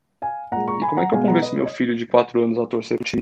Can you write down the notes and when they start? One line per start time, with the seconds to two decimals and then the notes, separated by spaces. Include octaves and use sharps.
0.22 F5 G#5
0.52 A#2 G#3 F#5 A#5
0.68 A#5 C#6
0.82 G#5 B5
0.97 F#5 A#5
1.12 B2 G#3 F5 G#5
1.27 F#5 A#5
1.42 B4 D#5
1.58 C#5
1.66 D#5